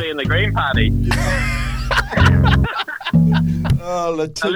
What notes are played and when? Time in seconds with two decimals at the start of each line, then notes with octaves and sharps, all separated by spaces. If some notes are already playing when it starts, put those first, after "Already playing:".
0.25 G#1
0.74 F#1 B1
2.17 C2 F2
3.13 F#1 E3 A#3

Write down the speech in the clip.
be in the Green Party. Oh, litigious.